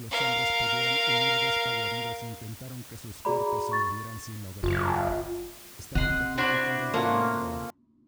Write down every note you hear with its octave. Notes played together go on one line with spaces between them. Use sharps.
A#4 F5
F#4 G#4 D5 A#5 B5
C#6 A6
F#1 F4
C3 D#5 F#5 C6
D4 E4 F#4 C5
A#3 C#4 F4 A4